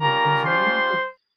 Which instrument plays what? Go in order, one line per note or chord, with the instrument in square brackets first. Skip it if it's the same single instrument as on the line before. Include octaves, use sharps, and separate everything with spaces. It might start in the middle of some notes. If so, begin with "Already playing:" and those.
Already playing: [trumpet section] G3 C#4 F4 A#4 A#5
C5 C6